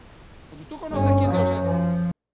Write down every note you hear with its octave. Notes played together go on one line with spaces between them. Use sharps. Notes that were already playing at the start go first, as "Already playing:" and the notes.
G1 C#4
F#2 F#3
F3